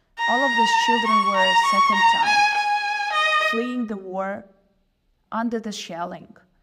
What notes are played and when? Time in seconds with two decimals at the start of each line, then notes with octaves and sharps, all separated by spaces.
0.18 A#5
1.06 C#6
1.37 A#5
1.65 C#6
1.95 A#5
2.25 G#5
2.54 G#5
3.13 D#5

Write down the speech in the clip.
all of these children were a second time fleeing the war under the shelling.